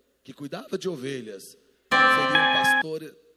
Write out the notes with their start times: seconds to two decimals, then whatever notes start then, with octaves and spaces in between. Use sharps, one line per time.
1.91 C4 D5 E5
2.35 G#5